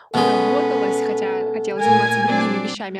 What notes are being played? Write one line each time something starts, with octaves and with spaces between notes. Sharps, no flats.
B2 G#3 C#4 A4 B4
A#2 A3 A#4 G#5
F#3 C4 D4 D5